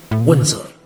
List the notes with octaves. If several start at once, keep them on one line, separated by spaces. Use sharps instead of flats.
A2
A#2
C3
D3